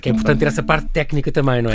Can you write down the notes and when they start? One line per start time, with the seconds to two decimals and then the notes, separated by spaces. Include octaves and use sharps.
0.07 A3 D4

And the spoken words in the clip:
Que é importante ter essa parte técnica também, não é?